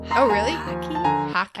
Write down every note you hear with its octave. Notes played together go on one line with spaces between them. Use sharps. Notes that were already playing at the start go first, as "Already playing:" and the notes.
Already playing: E1
A#5 C6
D#2 G#5 A#5
F3
A5
D3 G#5 A#5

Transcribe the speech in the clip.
Oh, really? Hockey? Hockey.